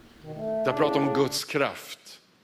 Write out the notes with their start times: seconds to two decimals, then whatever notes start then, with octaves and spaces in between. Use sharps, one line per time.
0.22 B2 D#3
0.35 A3
0.66 A2 C#3 D4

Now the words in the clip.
Jag pratar om Guds kraft,